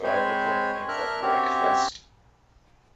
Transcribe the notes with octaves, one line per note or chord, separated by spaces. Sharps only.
G#3 C4 C5 C#5 G#5 B5
D4 A#4 E5 A#5 F6 F#6
C4 C#4 F#4 G4 C#5 E5